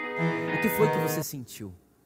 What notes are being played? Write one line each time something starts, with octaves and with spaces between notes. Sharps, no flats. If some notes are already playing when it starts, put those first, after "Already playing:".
Already playing: B3 D#4 G#4
E3
B3 D#4 G#4
D#3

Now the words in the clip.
O que foi que você sentiu?